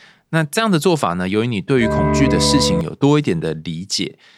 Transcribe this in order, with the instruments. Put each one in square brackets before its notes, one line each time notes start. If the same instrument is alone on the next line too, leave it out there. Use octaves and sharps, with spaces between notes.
[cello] D2 [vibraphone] G4 D#5 B5
[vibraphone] B4 B5